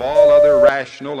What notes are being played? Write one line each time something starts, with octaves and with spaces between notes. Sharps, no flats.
D5